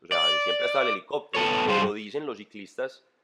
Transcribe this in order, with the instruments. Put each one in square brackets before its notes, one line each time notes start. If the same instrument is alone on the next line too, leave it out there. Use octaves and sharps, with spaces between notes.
[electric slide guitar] D5
B3 A4 C#5
G2 F#3 G3 F4 C5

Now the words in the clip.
O sea, siempre estaba el helicóptero, pero dicen los ciclistas